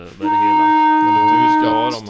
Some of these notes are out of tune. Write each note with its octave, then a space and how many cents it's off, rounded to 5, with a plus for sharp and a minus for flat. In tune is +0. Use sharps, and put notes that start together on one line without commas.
D#4 -10